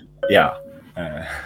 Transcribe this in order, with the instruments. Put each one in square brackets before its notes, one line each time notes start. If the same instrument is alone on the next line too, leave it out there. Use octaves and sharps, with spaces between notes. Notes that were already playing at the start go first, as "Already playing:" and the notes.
[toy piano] C#5